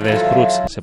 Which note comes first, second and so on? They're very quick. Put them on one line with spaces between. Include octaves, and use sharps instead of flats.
F3 A4 E4 F#3 F4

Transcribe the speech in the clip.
de Scrooge se